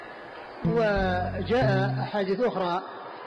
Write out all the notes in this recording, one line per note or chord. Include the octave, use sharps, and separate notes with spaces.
E3
F#1
C3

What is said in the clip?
وجاء أحاديث أخرى